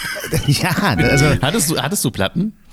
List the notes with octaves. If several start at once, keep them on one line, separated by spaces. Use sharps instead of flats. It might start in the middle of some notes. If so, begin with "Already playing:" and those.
A#1 F2 F#5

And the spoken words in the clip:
ja, also hattest, du, hattest du Platten?